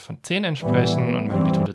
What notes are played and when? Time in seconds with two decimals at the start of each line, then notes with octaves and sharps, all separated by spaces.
0.61 A2 E3 G3 B3
1.30 G2 E3 G3 C4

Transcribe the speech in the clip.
von 10 entsprechen und Magnitude